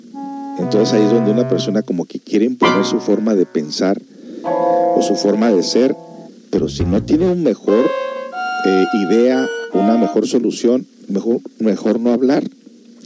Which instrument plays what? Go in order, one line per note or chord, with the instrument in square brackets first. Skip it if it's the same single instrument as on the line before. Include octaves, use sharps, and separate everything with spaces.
[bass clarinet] C#4
[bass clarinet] C3 [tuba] B3
[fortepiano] B2 F#3 F6 [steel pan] B5 C6 D6
[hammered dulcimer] E3 F3 C#5
[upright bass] C#2
F2
A#1
[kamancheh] C5 C#5
F#5 F6
A#4 F#6
D#4 F5